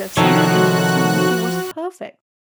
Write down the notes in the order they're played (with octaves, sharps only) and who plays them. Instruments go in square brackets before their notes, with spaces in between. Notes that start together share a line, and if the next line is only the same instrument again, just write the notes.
[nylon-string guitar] C3 D#3 [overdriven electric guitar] F3 [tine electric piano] D#4 A4 C#5 [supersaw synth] F#4 F#6